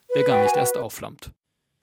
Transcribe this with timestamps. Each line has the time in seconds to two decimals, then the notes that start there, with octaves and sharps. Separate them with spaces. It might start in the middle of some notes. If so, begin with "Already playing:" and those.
0.09 B4
0.30 F#4 G5
0.43 G#5
0.51 B4
0.56 G5